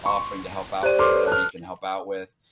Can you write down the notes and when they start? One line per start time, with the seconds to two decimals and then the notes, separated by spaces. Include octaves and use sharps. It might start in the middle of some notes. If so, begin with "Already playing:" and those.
0.06 C6 C#6
0.83 G4 C5 D5 F#6 D#7
0.99 A4 B4 C#5 C6 D6 F6
1.27 A5 F6 F#6